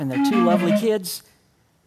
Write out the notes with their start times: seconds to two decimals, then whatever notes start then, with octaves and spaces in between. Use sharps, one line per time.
0.13 C#4
0.32 A#3
0.50 G#3
0.58 F#3
0.68 G#3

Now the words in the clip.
and their two lovely kids